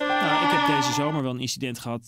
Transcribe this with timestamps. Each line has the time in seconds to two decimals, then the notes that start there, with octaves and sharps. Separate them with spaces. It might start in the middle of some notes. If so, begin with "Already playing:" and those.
Already playing: D4 C5 D5
0.10 G5
0.31 A#5
0.51 A#5
0.72 A5
0.92 A5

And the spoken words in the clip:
Nou, ik heb deze zomer wel een incident gehad.